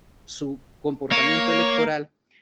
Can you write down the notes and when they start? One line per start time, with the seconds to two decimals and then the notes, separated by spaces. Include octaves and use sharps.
1.11 A#3 C#5